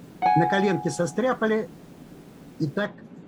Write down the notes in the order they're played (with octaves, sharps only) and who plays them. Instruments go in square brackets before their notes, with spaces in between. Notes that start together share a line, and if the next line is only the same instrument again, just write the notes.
[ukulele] F#5 G#5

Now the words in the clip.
на коленке состряпали, и так